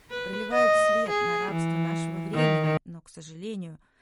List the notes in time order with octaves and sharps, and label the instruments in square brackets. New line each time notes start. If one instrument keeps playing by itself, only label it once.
[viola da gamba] B4
D#5
G#4
E3
D#3